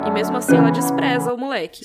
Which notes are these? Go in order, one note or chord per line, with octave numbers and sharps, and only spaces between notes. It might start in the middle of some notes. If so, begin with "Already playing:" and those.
Already playing: F#2 D3 A3
C#3 E3 B3 C#4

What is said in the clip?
E mesmo assim ela despreza o moleque.